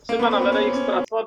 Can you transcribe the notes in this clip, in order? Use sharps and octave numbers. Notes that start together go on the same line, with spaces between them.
A#3
B3
C4
B3
C#4
C#4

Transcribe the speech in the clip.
třeba navede jich zpracovat